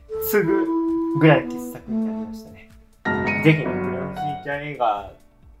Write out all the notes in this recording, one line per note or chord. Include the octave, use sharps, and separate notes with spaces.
A4
E4
E4
B3
A3
F#1 G#2 B2 A5 F6 A#6
G1 G#3 A#5 C#7 D#7
G1 F#3
F#5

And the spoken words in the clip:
継ぐぐらいの傑作になりましたねぜひねクレヨンしんちゃん映画